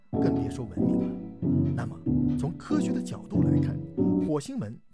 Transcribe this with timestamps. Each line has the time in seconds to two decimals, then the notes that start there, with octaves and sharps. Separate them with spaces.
0.13 E2 B2 A3 C#4
0.77 A1 A2 F#3 B3
1.42 G1 F#2 C#3 E3
2.06 E1 D2 D3
2.70 A2 F#3 B3 E4
3.33 F#2 C#3 E3 B3 D4
3.97 A1 G2 F#3